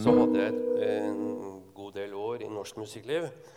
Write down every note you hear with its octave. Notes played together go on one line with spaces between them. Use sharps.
B3 D#4 A#4 B4